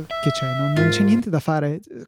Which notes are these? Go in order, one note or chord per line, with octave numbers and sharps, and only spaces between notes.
E5 E6
G#2 F4 A#4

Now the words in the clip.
che c'è, non, non c'è niente da fare